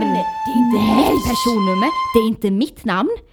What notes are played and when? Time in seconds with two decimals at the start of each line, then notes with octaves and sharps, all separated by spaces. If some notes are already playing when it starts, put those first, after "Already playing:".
Already playing: A5
0.71 C6
1.29 C6
1.56 C6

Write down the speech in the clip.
Mitt namn. Det är inte mitt personnummer, det är inte mitt namn,